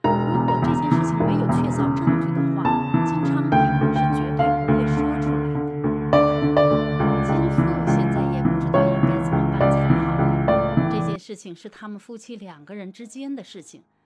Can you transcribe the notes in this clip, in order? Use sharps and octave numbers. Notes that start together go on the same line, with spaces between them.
E1 A#5
E2
A#5
E2
E3
E1
E2
C#3
E3
C#3
E2 A5
E3
C#3
D2 G5
D2
G5
D3
D3 F5
D2
D3
D3
D3
D2
D3 D5
D3
D5
D2
C#2
C#2
E3
C#2
C#2
E3
C#2 C#5
E3
C#2
C#2 D5
E3
C#2
A2 D5
E3